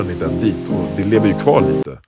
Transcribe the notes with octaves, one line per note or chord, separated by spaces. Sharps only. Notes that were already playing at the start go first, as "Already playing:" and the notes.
Already playing: C3 F3 C4 D#4
C3 F3 C4 D#4
D#3 G#3 C4 D#4
D#3 G#3 C4 D#4
C3 D#3 G3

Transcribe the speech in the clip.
den inte en dit och det lever ju kvar lite,